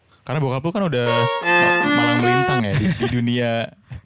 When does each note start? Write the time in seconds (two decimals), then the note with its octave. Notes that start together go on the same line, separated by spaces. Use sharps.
1.06 A#4 C#5
1.44 F3 A5
1.84 D4
2.22 F#4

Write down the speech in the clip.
Karena bokap lu kan udah mal- malang melintang ya di, di dunia